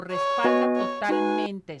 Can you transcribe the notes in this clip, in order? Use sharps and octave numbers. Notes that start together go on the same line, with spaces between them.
C#5
B3 F#4 B4 D#5 G#5
C#5
D#4 F#4 B4 G#5